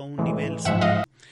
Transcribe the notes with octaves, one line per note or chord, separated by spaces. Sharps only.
A2 E3 G#3
G#2 F3 G#3 E5 F#5
D#5 F5